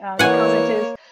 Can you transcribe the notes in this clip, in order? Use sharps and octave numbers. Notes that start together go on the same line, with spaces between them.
E3 A#3 C#5 F#5 G#5